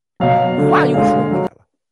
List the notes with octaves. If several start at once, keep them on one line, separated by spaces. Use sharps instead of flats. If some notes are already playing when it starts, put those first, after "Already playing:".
B2 F#3 F5
D3 F#3
D3 G#3 F5
F#3